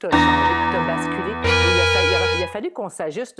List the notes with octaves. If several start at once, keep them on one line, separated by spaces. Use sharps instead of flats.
E2 D4 A#5
F2 A#4 B4 G#5